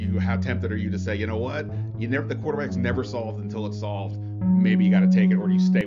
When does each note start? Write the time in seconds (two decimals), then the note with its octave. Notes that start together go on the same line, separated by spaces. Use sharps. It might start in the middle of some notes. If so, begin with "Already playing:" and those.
Already playing: F#2
0.45 F#2
1.44 G#2
1.69 A2
1.94 A2
2.43 G#2
2.68 F#2
2.93 G#2
4.41 F#3
5.40 F#3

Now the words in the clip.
you how tempted are you to say, you know what, you never the quarterback's never solved until it's solved. Maybe you got to take it, or do you stay